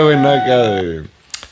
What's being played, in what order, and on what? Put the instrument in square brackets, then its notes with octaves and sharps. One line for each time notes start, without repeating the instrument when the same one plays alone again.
[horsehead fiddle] F#5